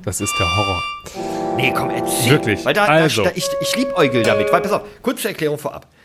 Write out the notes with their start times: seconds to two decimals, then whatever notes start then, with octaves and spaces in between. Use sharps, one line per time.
0.23 D6 F7
1.15 A#2 E3 F3 G3
3.42 C#5
4.24 G#3